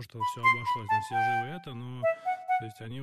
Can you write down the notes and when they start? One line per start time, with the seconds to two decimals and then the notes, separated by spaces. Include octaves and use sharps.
0.20 B5
0.44 C6
0.66 B5
0.89 A5
1.12 G5
2.03 E5
2.26 F#5
2.48 F#5